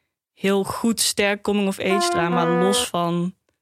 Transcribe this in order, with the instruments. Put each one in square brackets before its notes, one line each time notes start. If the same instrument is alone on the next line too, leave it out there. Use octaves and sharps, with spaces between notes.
[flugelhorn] F4
B3